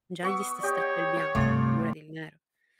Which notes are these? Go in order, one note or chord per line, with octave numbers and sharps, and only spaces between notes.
B3 C#6 E6
G4 C#5 D#5 G5
G2 C3 A3 F4 D5